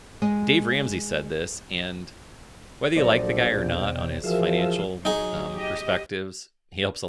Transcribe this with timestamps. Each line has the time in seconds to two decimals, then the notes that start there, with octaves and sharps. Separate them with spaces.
0.22 G#3 D#5
2.96 A#1 F#3 A#3 A4 C5 D5 D#5
3.59 E2 B2 G5
4.24 E3 F3 F#4 G#4 A#4 E5 F5 E6
5.05 F#3 D#4 G#4
5.56 G4 D#5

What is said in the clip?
Dave Ramsey said this, and whether you like the guy or not on his financial um, perspectives, he helps a